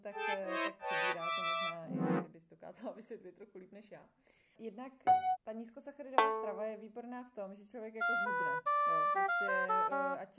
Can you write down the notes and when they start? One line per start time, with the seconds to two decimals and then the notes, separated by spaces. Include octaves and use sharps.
0.13 G#4 A4 G5 A5
0.43 E4 C5 C#5 D#5
0.82 B4 C#5 D#5 G5 A5
1.18 E5 D6
1.86 D#3 F3 F#3 G#3 B3 C4
5.07 F#5
6.18 A3
8.01 F5
8.26 B4
8.66 D5
9.15 G4
9.28 F5
9.48 C5
9.69 A4
9.91 C#4